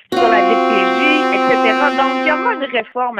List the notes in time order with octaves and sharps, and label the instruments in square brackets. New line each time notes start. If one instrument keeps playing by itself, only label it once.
[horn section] C4 [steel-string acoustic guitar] F4 F#4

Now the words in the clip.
sur la DPJ, etc. Donc, il y aura une réforme